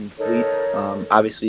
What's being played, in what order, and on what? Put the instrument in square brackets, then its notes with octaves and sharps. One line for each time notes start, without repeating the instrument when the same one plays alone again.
[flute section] D#4 A4 A#4 C#5